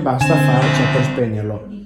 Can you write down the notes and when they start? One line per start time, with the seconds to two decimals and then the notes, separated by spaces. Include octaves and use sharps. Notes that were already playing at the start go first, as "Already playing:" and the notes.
0.21 D3 C4 G#5 E7
0.62 A#1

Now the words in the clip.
basta fare, cioè per spegnerlo